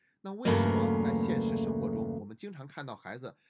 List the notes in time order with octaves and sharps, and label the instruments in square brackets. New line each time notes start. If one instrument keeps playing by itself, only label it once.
[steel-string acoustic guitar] E2 G2 C#3 F#3 A3 A#3